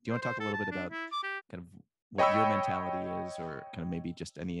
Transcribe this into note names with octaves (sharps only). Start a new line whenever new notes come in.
C5
C5
A4
A5
D4
E4
D6
G4
C#5 D#5 G5 B5 C#6 E6